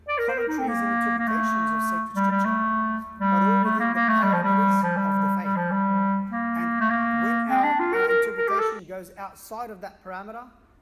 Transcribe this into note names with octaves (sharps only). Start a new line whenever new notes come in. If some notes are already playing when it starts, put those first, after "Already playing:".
D5
A#4
C5
A#4
D#4
C4
A#3
A#3
A3
G3
G3
A3
G3
A3
A#3
A#3
A3
G3
F3
G3
F3
G3
G3
F3
G3
A#3
A3
A#3
C4
D4
F4
A#4
A#4
A#4
G4
A4